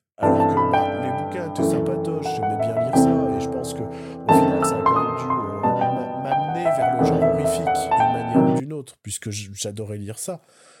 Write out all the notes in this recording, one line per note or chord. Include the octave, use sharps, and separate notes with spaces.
G2 E3 A3 C4 A5
A5
B5
G5
F#2 E3 A3
F#5
F#5
E5
E5
E2 C3 E3 A3 C4 G5
F#2 D#3 A3 C4 A5
E6
C6
D#6
C6
B2 G3 B3 A5
G5
G5
F#5
E5
E5
F#5
E2 D#3 A3 C4 F#5
E5
E5
F#5
A5
G5
C3 D#3 F#3